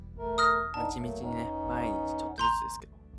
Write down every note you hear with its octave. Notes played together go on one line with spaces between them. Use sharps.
A3 A#4
D#6 F6 A#6
B3 D4 D#4 A5
F#3 A3 A#3
B3 C#4 D#4
A#5 C6 G6